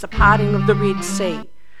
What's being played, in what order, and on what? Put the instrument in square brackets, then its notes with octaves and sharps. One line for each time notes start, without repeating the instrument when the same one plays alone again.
[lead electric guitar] A3
[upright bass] C#3 [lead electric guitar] G3
[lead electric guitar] F3
G3
A3